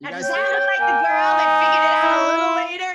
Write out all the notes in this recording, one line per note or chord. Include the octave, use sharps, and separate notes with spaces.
C#5 G5
A#3 G#5
D#4
E4